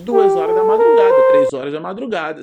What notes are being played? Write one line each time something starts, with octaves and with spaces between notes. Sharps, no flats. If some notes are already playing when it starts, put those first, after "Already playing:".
G4
A4
A#4
C5